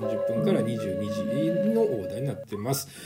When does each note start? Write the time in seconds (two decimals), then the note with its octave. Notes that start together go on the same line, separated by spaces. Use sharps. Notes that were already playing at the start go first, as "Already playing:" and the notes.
0.01 G4 C5 C#5 E5
0.36 D#3 G#3 A3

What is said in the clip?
30分から22時のオーダーになっています。